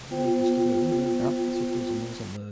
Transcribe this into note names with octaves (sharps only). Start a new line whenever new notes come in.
B3 F4 C5 G5